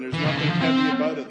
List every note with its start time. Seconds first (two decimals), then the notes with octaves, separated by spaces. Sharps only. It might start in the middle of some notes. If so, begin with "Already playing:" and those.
0.13 E3
0.25 C#3
0.37 D3
0.49 F3
0.61 C4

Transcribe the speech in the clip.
There's nothing heavy about it.